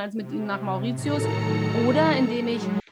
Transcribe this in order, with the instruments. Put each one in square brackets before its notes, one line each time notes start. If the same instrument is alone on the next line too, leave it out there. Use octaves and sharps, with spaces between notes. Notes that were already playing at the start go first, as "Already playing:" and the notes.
[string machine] C3
A2 D#3 F#3 A4 A#5 C#7
F#3 G#3